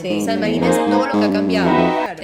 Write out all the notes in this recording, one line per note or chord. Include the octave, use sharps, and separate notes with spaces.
G#2
G2
E2
F2 A#3 D#4 G#4 C5
G#2
G#2
G2
F#2
F2 D#4 F#4 B4 E5 G5
E2
F2